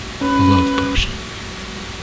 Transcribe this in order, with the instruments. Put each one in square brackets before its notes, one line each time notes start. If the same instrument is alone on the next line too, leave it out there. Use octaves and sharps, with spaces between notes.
[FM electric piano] C#4 [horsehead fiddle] B4